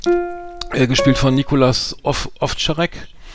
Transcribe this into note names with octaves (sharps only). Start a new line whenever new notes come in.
F4
C#5